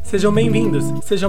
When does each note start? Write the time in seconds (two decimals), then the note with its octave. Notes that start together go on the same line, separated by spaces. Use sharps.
0.17 G#3
0.26 E3
0.35 C#3
0.43 E4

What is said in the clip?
Sejam bem-vindos, sejam